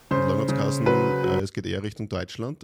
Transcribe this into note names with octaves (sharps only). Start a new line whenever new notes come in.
C#3 C5
C#3
F#3 B4
F#3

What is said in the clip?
Und lang hat es geheißen, äh, es geht eher Richtung Deutschland.